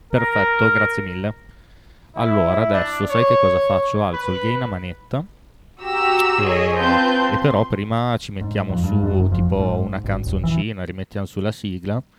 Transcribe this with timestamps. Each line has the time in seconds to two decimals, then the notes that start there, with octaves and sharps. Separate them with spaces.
0.12 A#4
2.15 E4
2.73 D4
3.10 C#5
4.13 B4
5.81 F#4 G4 A#5 E6
6.42 G#4 C#5 D#5 G#5
6.77 C4 F4 B4 A5 C6 G6
7.23 C6
8.41 G#2
8.69 F2
8.84 G2
9.03 F#2
9.18 F#1
9.32 F2
9.46 G#1
9.60 G#2
10.04 G#1
10.25 D#1
10.44 E3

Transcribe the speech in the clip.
Perfetto, grazie mille. Allora, adesso sai che cosa faccio? Alzo il gain a manetta e, e però prima ci mettiamo su tipo una canzoncina, rimettiamo sulla sigla